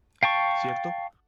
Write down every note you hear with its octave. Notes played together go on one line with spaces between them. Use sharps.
F5 G5 A5 C#6